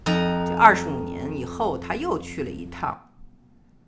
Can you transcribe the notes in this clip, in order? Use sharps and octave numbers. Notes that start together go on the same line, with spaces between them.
F2 D#4 A#5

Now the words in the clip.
就二十五年以后，他又去了一趟。